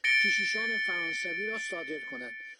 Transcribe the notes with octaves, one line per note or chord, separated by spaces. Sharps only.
A6 A#6 C#7 D7 G7